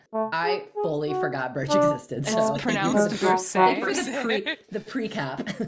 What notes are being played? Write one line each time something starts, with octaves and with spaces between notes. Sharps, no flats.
A3
G#4
G#4
F#4
D4
A3
G#3
F#3
F#3